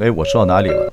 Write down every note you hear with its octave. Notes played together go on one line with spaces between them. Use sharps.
C#5
F#4 D5 D#5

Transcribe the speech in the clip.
哎，我说到哪里了？